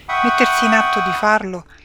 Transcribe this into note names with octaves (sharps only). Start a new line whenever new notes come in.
E5 F#5 G5 B5 C#6 D#6